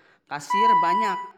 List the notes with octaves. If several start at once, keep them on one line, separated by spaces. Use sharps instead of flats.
B5